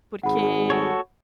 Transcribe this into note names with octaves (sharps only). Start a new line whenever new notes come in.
G#1 G#4 F#5 B5
F#4 A4 C#5